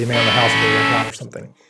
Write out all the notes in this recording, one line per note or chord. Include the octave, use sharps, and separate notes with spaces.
C#4 A4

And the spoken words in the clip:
They may own a house that they rent out or something.